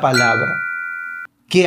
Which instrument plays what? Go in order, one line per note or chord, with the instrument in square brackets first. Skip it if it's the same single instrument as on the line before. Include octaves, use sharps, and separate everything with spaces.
[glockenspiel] F6 F#6 B6 D7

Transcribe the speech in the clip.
palabra, que